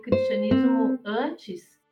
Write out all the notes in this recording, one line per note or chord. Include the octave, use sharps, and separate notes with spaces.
C5
C4